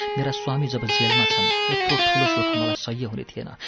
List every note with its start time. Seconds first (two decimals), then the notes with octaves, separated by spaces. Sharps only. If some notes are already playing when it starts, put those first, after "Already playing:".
Already playing: G#4
0.89 G#4
1.10 A4
1.31 A4
1.51 G#4
1.71 G4
1.80 F#4
1.89 G4
1.99 F4
2.26 E4
2.53 D#4